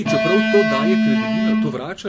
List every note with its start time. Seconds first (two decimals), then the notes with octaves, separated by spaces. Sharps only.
0.06 A3 E5